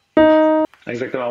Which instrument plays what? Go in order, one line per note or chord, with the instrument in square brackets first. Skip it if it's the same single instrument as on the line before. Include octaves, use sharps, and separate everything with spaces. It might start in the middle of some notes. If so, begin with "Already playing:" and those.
[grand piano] D#4